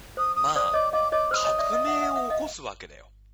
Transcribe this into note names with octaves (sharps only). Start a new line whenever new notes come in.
C5 D#6
D#6
C5 D5 D#6
C#5 D#5 D6
D#5 F5 D6
C#5 D#5 D6
C5 D#6 F6
C#5 D#5
D5 E5
D#5 F5
E5 F#5
E5 F#5
E5 F#5
D#5 F5